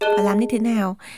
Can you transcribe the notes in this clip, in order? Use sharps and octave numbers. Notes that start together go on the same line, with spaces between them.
G#4 D#5 A5 F#6 G7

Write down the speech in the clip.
Và làm như thế nào